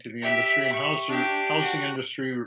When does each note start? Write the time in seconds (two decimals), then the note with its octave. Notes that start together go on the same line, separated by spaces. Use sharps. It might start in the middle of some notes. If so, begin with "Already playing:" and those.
0.22 G4 E5
0.73 C#6
1.09 D4 G4
1.63 F#4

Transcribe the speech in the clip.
to the industry, and how's the, how's the industry